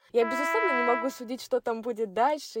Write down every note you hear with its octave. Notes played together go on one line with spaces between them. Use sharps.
E4